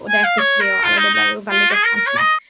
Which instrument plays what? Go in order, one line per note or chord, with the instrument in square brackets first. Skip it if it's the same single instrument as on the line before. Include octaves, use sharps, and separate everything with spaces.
[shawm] G#5
F5
C#5
A#4
F4
D#4
D#4
F4
G#4
A#4
A#4
C#5
D#5